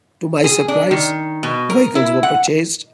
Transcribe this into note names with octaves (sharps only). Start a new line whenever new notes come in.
G#4
D4
D#3
B2
A#4
E4
F#5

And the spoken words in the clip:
To my surprise, Vehicles were purchased.